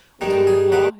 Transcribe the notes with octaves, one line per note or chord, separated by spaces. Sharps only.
G2 D#3 G3 D#4
G#4
D#3 G3 B4